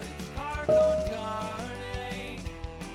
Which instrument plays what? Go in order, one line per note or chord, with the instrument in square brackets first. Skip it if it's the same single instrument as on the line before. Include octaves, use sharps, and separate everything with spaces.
[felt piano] D#5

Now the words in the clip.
It's car con carne.